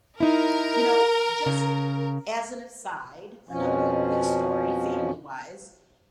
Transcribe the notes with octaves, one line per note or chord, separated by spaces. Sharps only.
D#4 E4 A#4
C#3
F2 B2 F3 C#4